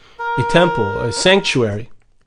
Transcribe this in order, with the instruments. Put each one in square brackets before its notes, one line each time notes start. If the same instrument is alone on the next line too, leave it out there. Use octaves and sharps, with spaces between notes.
[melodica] A#4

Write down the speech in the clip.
a temple, a sanctuary."